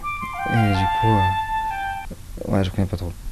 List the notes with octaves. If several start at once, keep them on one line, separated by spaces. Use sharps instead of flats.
D6
C6
F5
G5
F5
A5
A5
G5